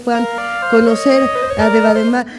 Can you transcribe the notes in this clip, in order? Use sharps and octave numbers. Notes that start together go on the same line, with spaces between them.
A#4 F5
D5
C5
C#5 D#5
B4
C5
C#5
A#4 D5
D#5
C5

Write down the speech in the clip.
puedan conocer a Devademba.